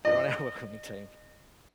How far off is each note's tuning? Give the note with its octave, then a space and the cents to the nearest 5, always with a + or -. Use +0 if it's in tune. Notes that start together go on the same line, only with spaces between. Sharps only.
D#5 -35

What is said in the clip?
They're on our welcoming team.